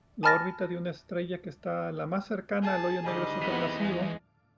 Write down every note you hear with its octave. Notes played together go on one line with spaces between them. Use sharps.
G#5 A5 B5 F6 A6 A#6
G#4 A5
G#2 D3 D#3 G3 D#5
E2 E3 B3 C4
G#3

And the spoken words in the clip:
la órbita de una estrella que está la más cercana al hoyo negro supermasivo,